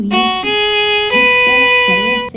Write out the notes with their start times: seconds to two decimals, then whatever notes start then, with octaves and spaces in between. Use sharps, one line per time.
0.11 F#4
0.45 G#4
1.11 B4